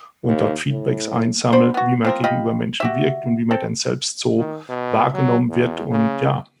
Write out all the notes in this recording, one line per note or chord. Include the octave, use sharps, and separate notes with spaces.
D#2
A2
D3 C5 B5
B3 F#4
F3 C4 A#4
F4 G4 D#5 B5
F#4 G4 E5
C4 A4
D#3
B2
F#3
E2
C#3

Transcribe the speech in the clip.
und dort Feedbacks einsammelt, wie man gegenüber Menschen wirkt und wie man dann selbst so wahrgenommen wird. Und ja,